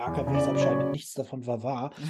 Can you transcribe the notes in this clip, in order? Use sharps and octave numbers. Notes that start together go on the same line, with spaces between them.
E2
C#3
D5
F#3
D5
C#5
C#3